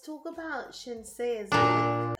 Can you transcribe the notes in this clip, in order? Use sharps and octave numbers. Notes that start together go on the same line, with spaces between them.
A#2 D4